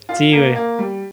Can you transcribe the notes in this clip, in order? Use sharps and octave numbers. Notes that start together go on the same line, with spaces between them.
F4
A#3
A#3
G3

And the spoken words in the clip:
Sí, güey.